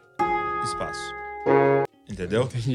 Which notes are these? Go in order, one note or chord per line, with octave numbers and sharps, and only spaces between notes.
F3 G#4
C#3 F4 G#4 A#4